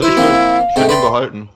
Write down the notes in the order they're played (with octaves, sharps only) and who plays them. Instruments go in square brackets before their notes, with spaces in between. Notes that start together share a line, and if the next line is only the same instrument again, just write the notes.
[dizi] E4 [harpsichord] C5
[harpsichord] F3 A#3 C4 [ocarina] F5
[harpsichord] G#2 C3 A3 [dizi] G5
[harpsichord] B4 D5 G5 [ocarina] E5 [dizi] C6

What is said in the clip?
Also ich würde ich würd ihn behalten.